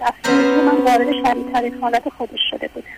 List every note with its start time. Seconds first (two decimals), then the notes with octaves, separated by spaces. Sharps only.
0.24 B3 C#4 C5 E5 A#5